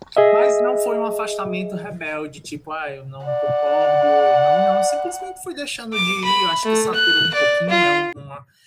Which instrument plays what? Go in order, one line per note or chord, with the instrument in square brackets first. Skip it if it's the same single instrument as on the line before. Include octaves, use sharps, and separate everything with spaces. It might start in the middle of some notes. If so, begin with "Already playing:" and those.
[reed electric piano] G#4 D#5 E5
[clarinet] D5 [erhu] F#5
[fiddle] D6
B5
A3
F#6
D5
F4